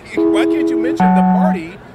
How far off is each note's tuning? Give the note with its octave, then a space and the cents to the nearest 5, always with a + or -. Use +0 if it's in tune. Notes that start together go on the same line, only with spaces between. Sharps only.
E4 +0 G#4 +0
F#3 +0 F#5 +0 A5 +0